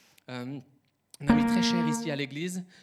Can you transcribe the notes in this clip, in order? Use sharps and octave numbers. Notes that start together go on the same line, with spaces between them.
A#3